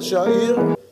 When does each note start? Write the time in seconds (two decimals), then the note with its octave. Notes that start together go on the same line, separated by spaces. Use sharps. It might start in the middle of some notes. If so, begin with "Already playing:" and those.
Already playing: E3 B3
0.26 A#3 A#4
0.57 E3 G#3 B3